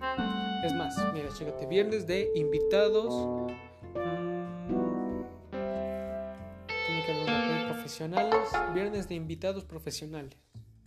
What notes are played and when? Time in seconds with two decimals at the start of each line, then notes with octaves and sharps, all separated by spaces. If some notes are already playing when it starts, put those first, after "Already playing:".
0.02 C4
0.18 G3 A3 C4 F#5
0.70 C#4
0.97 G3 A3 D5
1.39 C3
2.12 A4
3.05 B2
3.95 F4 D5
4.69 G3 B3 D#4 E4 F#4
5.52 G3 C4 E5
6.69 A4 B4
7.27 A#3
8.17 F5
8.32 A4 C#5
8.54 A3 F4 G#4